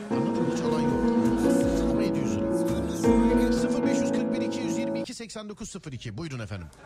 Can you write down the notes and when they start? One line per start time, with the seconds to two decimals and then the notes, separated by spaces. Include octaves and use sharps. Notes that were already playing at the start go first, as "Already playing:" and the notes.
Already playing: G#3
0.11 A2 A#3 C4
0.37 F3 B3
0.64 A2 A#3
0.84 B3
0.90 G#3
1.03 A#3
1.17 A2
1.24 B3
1.43 F3 B3 C#4
1.70 A2
1.97 G#3
2.24 A2
2.50 F3
2.76 A2
3.03 A3 A#3 C4
3.30 A2 B3
3.56 E3
3.83 A2 B3 C#4
4.09 A3
4.36 A2
4.63 E3